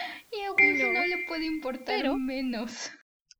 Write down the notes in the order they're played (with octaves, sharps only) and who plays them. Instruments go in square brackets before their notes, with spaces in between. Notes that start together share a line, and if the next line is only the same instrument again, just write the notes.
[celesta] C7 D7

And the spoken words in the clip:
Y a Wolf no, le puede importar menos.